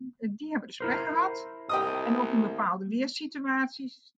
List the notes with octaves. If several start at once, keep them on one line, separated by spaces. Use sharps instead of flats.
E4 A#4 C5
C2 G4 D#5 D#6